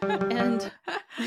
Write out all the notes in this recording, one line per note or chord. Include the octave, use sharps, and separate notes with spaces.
G3
G3
G3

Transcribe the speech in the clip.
And